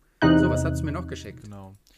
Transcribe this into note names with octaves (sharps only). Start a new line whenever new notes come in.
E2 C3 D#4 F#6